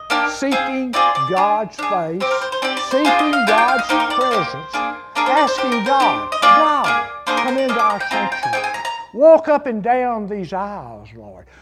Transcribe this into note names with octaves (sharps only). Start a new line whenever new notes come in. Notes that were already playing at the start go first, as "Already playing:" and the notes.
Already playing: D#5
A#3 D4 G4
C4 F4 G#4
C4 F4 G#4 D5
D5
D4 G#4
D4 G#4
C4 G4 C5
A#4
C5
C5
C4 G4 D5
D5
C5
D4 F4 G#4 C5
D#5
F5
D4 F4 G#4 G5
G5
F5
D#5
A#3 D#4 G4 C5
A#4
D5
D5
A#3 D#4 G4 C5
A#3 D4 G#4
A#3 D4 G#4 A#4
C5
D5
C5
D4 G4 C5
A#4
C5
D4 G4
D#5
A#3 F4 G#4 D5
A#3 F4 G#4
A#3 D4 G#4 C5
A#4
C5
D5
A#3 D4 G#4 D#5
D6
A#5
G5
C4 F4 G#4 A#5
G5
G#5
C4 F4 G#4 G5
G#5
A#5
A#5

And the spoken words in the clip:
seeking God's face, seeking God's presence, asking God, God, come into our sanctuary. Walk up and down these aisles, Lord.